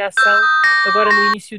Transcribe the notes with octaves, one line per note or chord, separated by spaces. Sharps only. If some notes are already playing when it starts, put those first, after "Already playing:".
E6 G6
D#6
D6 A#6
D6
C6
C#6 A#6